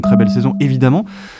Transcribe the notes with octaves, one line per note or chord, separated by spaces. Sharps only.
G3